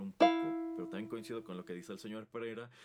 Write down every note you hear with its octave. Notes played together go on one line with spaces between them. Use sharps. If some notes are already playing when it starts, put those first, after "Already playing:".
E4 F5